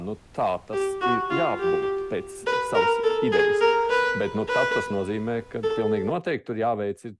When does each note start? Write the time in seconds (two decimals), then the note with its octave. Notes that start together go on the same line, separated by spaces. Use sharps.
0.73 G4
1.01 F#4
1.30 F4
1.59 G4
2.46 B4
2.75 A#4
3.04 A4
3.32 G#4
3.61 A#4
3.90 B4
4.48 B4
5.63 A4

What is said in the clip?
Nu, tā tas ir jābūt pēc savas idejas. Bet nu, tas nozīmē, ka pilnīgi noteikti tur jāveic